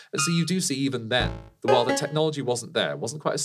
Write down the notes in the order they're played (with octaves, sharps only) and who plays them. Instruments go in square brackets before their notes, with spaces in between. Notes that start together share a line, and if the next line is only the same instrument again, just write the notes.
[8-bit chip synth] D#6 F6
A1
[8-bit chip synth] G#4 [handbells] C5 C#5 A5
[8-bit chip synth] C#4 [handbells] B6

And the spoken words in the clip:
And so you do see even then, while the technology wasn't there, wasn't quite as